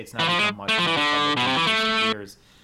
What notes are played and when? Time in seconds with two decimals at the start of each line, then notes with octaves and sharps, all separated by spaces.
0.19 E3
0.29 F3
0.39 G#3
0.69 A3
0.78 F3
0.87 E3
0.97 D3
1.37 B2
1.47 C3
1.56 E3
1.67 A3